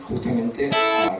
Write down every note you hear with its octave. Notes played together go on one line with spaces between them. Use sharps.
E4 A4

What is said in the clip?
justamente a